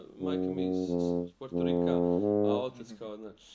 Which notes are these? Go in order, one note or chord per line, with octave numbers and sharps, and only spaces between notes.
F#2
F#2
F2
F2
G#2